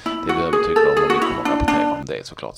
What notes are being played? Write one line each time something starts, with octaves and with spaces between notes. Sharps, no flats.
E4
F#4
G#4
A4
G#4
F#4
E4
D4
D4